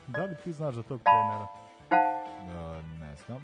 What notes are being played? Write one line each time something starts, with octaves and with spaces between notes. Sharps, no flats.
D5
D5 F5 A5 B5
D#4 C5 F5 F#5 A5